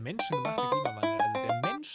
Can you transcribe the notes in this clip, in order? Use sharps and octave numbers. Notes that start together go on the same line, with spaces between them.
G5
B4
A3
B3
C5
F#5
E4
G#5
C4
F5
G4